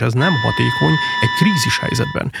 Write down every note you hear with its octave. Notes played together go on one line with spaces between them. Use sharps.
B5 A6